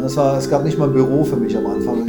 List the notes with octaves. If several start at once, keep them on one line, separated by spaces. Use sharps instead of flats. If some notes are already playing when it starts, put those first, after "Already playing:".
Already playing: E4 G#4
C4
G4
G3
F#4
G3
G#4
E4 G4
C4
F#4
G3
G4
G3
E4 A4
C4 A4